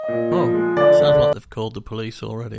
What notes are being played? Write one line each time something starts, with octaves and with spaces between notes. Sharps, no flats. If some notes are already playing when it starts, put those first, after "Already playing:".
Already playing: D#5
A#2
F3
G#3
D3 D5
D3